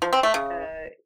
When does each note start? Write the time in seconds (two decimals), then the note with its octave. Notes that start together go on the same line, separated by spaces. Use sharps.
0.02 F3
0.13 C4
0.23 A3
0.34 C#3